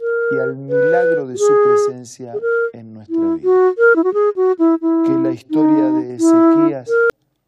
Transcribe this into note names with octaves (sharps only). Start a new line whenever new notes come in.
A#4
B4
F#4
G#4
G#4
A#4
E4
F#4
A#4
E4
F#4
G#4
F#4
E4
E4
D#4
E4
A#4